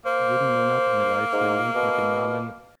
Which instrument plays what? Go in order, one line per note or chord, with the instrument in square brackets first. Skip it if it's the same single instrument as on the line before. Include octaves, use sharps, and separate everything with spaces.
[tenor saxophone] A#3 [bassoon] C5
[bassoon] G#2
B2